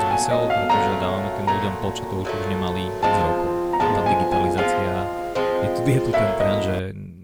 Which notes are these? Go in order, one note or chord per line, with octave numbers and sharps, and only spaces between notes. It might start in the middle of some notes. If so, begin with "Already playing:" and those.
Already playing: A#2 F#3 A3 A5
G#5
D#5
F5
A#2 F#3 A3 A#5
A#2 F#3 A3 A#5
A#2 F#3 A3
F3 G#3 C4 F4 A5
A#5
F3 G#3 C4 F4 A5
G#5
G#5
F3 G#3 C4 F4 F5
F3 G#3 C4 F4
A2 F#3 A#3 E5
D#5